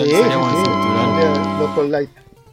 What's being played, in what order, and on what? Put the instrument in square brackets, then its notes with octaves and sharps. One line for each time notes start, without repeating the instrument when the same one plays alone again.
[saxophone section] C#4 E4 [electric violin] C6
[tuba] G2